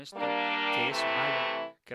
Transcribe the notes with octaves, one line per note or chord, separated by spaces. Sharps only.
G3 A#3 D4
C3 E3 A3 E4